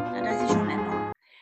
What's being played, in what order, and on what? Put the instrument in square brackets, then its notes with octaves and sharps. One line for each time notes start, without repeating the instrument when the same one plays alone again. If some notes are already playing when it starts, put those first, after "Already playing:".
Already playing: [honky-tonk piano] B2 B3 D4 [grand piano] F4
[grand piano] F4
G#4
F4
[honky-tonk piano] G#2 F3 G#3 [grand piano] G#4
[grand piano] G#4
G#4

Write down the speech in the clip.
Ja, das ist schon enorm.